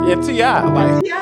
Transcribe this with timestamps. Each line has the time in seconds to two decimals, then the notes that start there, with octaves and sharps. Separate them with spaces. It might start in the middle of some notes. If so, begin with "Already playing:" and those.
Already playing: E2 B2 E4
0.62 G2 D3 E4
0.79 D4